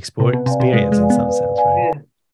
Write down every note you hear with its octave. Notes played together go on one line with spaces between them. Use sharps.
C3 B4
B2
C3 D5 F5 G#5
C3
G#3 B4
G#3
D5 F5 G#5
B3
B4
D5 F5 G#5